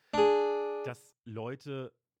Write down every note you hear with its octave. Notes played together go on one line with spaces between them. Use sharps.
D4 G#4